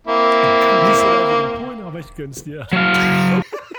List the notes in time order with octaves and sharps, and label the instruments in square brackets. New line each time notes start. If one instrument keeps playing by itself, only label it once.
[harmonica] A#3 C4 E4
[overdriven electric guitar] F#3 F5